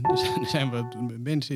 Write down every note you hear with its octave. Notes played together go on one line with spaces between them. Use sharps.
F#4 A5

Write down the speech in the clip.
er, zijn, er zijn wat mensen